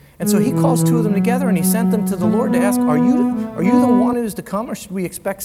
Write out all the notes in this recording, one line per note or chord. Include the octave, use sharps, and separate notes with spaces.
G#3
E3
E3
F#3
A3
B3
A3
B3